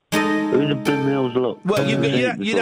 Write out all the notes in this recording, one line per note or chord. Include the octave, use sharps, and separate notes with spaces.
G#3 D#4 A4 D#5
A4 G5
C#3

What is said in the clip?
Who's the Blim Mills Look? Well, you, never seen you'd, it you'd before.